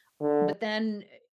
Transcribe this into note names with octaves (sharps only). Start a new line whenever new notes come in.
D3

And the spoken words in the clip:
But then